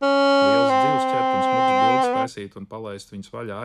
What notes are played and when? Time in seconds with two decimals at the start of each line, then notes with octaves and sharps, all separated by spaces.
0.02 C#4
0.69 C4
2.04 B3
2.14 C4